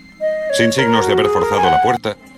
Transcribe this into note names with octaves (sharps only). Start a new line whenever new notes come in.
D#5
C#5
A#4
F#4
G#4
A#4
G#5
F#5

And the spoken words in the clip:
Sin signos de haber forzado la puerta,